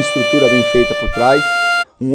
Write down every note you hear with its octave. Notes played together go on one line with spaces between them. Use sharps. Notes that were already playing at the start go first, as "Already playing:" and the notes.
Already playing: D5
F5